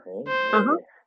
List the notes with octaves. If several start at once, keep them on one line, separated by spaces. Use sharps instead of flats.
C5